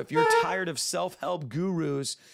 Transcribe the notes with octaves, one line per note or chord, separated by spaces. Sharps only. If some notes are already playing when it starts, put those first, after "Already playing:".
A#4
A4
A#4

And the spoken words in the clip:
If you're tired of self help gurus